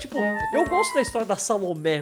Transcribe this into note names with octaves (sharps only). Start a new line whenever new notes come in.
G#3 A#5
A5
A3 A#5
C6
B5
A#5